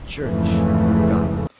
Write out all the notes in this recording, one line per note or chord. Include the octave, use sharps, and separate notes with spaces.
F2 G#2 C#3 E3 A3